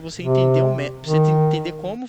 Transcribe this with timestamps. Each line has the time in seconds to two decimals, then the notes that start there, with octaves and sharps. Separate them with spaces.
0.19 C3
1.05 D#3